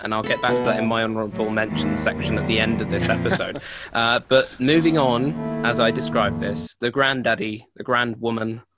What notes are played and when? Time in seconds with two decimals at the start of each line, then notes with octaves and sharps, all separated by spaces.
0.24 A4 B5
0.48 B2 F#4
0.65 A3
1.31 A2 F#3 A3
1.65 D#2 G#2 E3
2.15 E2 D3 F#3 G3 A#3
2.89 F2 A#2 E3 F3
4.73 D#2 C#4
5.36 A3 E4
6.12 F2 A2